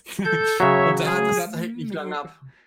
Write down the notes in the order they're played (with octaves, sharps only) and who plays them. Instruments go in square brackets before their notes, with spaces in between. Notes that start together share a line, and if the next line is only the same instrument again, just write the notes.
[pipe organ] A4 G6
[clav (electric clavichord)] C#3 F#3 [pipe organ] C#5 E5
[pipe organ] G#4